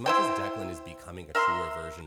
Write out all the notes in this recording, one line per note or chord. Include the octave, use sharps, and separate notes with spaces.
E4 C5 G5
A#4 E5 C6